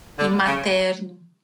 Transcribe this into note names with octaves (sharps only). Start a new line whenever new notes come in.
D3
C#3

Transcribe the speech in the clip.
e materno